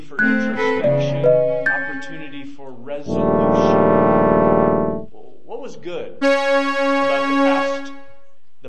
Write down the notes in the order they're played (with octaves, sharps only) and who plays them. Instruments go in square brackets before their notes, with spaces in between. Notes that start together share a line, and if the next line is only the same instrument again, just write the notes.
[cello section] A3 C4 [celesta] F#6 G#6
[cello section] C4 A4 B4
[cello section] C#3 E3 B3 [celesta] D5
[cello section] C#4 [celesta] B4 D#5
[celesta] G6 A6
[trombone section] A#1 D#2 G3 A3
[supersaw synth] C#4 C#5